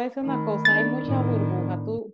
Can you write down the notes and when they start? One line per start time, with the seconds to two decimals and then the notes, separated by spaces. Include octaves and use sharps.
0.23 D#3 A3 D#4 B5
0.65 B3 D4 D5 A6
1.05 A2 D#3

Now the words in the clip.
a decir una cosa, hay mucha burbuja. Tú,